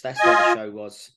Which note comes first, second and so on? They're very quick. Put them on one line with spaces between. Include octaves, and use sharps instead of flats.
G#5 D#5 F4